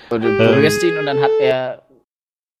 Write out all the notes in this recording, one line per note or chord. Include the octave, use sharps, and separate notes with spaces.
G4
G#4
A4